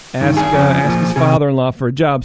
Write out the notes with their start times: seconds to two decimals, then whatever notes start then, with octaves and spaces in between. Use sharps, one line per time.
0.21 G2 D#3
0.37 G#4
0.52 F2 C#3 F3
0.84 A#2 F3
1.16 C3 G#4